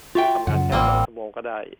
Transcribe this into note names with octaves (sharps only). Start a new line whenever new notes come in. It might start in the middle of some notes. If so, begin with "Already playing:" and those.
F4 F#4 E5 G5
F#2 C#3 F#3 F#5
A1 G3 A#3 C4